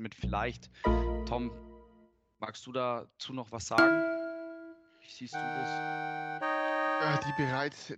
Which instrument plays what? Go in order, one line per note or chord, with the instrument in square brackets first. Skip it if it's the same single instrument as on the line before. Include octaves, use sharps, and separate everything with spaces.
[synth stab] B1
A#1 A3 F4 A#4 D#5 B5
[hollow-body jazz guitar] E4 [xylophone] F6
[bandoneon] D#3 F#5 G5
D#4 C#5 D#5 G5
A5